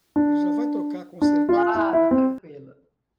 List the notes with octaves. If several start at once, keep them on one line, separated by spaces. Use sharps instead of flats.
D4
D4
F4
E4
E4
C4